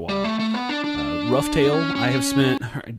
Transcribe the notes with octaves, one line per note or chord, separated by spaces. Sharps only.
G3
A3
A3
B3
D4
D4
C#4
C#4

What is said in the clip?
while. Uh, Roughtail, I have spent